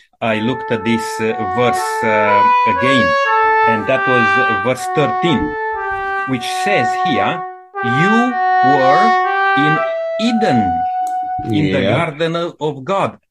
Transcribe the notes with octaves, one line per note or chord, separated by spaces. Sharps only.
A4
A4
F#4
A4
B4
C#5
A4
G4
F#4
A4
G4
F#4
G4
F#4
F#4
G4
E5
F#5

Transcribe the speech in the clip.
I looked at this uh, verse uh, again. And that was verse 13, which says here, you were in Eden, in yeah. the garden of God.